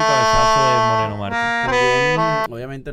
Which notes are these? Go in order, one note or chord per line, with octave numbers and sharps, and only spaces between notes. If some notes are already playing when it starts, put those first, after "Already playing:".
Already playing: A3
A#3
C4
B3
A3